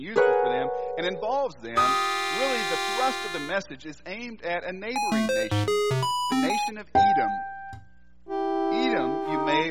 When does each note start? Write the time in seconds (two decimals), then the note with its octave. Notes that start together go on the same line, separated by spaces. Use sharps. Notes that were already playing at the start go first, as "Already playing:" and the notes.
0.16 G#4 A#4 B4 C#5 F#5
1.77 F4 G4 D#6
4.96 G#5
5.12 A3
5.29 C5
5.51 G#2
5.68 G#4
5.91 C3
6.03 B5
6.32 C4
6.50 G#5
6.95 G5
8.29 E4 G4
9.23 D#4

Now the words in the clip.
useful for them and involves them. Really, the thrust of the message is aimed at a neighboring nation, the nation of Edom. Edom, you may